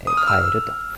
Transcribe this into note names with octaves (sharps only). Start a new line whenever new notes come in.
D#6
F6
E6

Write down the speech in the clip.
帰ると